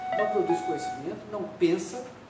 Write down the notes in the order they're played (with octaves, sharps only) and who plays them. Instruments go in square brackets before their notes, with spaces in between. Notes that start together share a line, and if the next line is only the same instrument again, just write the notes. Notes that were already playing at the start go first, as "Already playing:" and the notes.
Already playing: [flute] F#5
[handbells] E5
D#5
G#5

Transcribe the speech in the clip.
não produz conhecimento, não pensa,